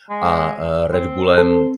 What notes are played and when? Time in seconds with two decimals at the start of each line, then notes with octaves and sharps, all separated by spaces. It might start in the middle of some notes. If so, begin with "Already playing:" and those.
0.10 G#3
0.93 C4
1.38 C4 A4 C5